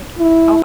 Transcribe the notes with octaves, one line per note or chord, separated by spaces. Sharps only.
E4